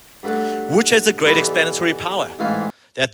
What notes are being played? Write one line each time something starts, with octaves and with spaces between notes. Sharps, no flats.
G2 F#3 A3 F#5 D6
B1 E3 G3 G4 D5 B5
A1 G#2 E3 F5 G#5 C6